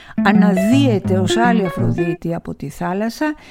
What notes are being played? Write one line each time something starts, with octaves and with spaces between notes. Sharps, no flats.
A3
F#3
E5
A#2
G#2
F4
F#3
C#5
A#2
F4